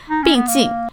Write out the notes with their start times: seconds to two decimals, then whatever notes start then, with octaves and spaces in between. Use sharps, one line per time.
0.10 D#4
0.23 C#4
0.35 B3
0.48 A#3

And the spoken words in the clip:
毕竟，